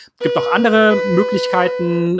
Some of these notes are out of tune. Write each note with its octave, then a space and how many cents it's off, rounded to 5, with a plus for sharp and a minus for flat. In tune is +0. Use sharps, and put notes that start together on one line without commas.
B4 -30
B4 +15